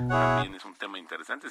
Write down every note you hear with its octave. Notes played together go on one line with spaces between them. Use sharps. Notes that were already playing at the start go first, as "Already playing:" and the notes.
Already playing: B2
E4 G#4 C#5 F#5